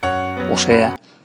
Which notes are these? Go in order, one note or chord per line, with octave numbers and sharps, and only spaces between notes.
F#2 C#5 F#5
F#3 B3
F#2 F#5 B5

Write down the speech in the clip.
O sea,